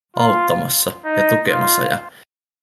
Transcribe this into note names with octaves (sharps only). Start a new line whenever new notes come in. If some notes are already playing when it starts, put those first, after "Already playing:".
F4
D#4
F4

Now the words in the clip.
auttamassa ja tukemassa. Ja